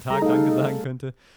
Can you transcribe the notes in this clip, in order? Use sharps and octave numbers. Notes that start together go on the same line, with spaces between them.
G3 G#4 A4 A#5
A3 D#4 A4 F5